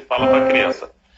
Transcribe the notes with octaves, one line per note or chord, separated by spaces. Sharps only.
C4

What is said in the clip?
fala para criança.